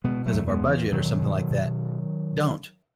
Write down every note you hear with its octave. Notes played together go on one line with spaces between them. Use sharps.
B2 G#3 B3
F#3 A3
E2
G#3 B3
E2
E3
B2 D#3 F#3
B2
B2